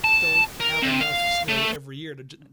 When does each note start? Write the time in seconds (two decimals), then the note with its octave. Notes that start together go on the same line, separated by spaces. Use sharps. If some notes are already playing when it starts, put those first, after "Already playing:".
0.04 A5
0.61 A#4
0.83 C3
1.01 F5
1.48 A3